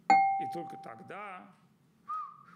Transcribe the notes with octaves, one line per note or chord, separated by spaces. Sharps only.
G5